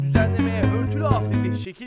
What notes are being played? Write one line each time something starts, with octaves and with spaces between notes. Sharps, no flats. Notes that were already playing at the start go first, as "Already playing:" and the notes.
Already playing: C#3
F#2 A#3
F#2 C#4
G#2 C4
G#2
G#2
G#2 B3